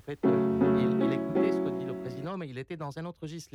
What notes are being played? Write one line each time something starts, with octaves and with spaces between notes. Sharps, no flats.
C#3 F#3 A3
C#3 F#3 A3
F#3 C#4 E4
F#3 C#4 E4